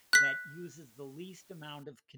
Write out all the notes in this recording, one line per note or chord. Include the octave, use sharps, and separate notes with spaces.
F#6 B6